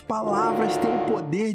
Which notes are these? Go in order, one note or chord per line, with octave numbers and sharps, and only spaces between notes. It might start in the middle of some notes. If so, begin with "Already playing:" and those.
A2 D3 D#3 F4 F#4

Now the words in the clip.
palavras têm o poder